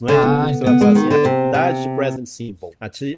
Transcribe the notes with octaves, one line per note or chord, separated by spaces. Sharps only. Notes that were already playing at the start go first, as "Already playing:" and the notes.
D3
B3
B3
G#3
D#3
D3
C3
C3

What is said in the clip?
Não é aquele ah, livro que você vai falar assim, atividade de present simple, ati